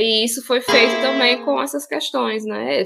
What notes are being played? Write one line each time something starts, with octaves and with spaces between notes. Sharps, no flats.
A#3 C4 G#4 E5 F5 B5